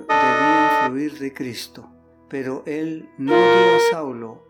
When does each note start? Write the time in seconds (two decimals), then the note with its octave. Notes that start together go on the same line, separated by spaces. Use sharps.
0.09 D4 A4 D#5 D#6
3.29 F4 A#4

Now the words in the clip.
debían fluir de Cristo pero él no dio a Saulo,